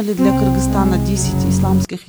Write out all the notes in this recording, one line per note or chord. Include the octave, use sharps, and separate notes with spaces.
C2 C3 C4
G#3
F#1 F#2 C#3 F#3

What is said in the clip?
ли для Кыргызстана 10 исламских